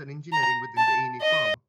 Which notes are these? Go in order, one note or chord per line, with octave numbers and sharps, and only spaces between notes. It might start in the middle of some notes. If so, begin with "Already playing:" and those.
A#5
A5
D#5